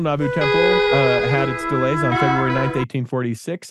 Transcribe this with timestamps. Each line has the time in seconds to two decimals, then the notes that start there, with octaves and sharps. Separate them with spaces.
0.19 B4
0.42 G#4
1.35 E4
2.11 F#4
2.49 B4